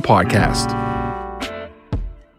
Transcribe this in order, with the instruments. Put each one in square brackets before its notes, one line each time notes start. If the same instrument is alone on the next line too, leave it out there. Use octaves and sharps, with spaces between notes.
[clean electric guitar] A#2 C#3 [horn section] G3 F#4